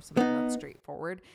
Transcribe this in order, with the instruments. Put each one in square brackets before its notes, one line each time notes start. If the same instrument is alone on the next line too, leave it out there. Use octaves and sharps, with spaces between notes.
[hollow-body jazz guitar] B3 D#4